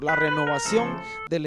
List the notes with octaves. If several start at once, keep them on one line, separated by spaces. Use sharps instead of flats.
B4
B4
A#4
C#3 F3 A3 A4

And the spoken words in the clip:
La renovación del